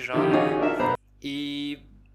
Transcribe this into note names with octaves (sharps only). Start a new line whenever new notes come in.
D3 D#3 F3 E4 G4
C#4 D#4 F4 F#4 G#4 D#5
D4 A#4 E5
B1 B3 C5 A#5 B5